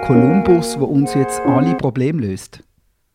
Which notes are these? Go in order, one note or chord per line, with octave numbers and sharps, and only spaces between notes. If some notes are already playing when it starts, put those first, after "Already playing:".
Already playing: F#4 A#4 F5 G#5
A#3 C#4
A#3
A#3
G#4 C5 F#5
C#4
C4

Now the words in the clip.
Kolumbus, wo uns jetzt alle Probleme löst.